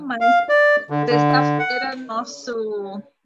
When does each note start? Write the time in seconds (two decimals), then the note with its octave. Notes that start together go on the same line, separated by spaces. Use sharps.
0.21 F5
0.49 D5
0.90 D3
1.10 D3
1.59 F#5